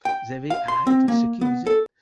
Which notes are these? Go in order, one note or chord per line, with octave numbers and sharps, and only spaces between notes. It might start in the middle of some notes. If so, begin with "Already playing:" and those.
G5
F5
C6
C4
A#3
B3
A4